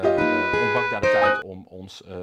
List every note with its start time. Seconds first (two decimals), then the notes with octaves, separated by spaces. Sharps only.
0.03 F4 G4 D#5
0.18 A#3 D#4 B4
0.54 G#4
1.03 D#4 C5 D7
1.22 G#5 D#6 F#6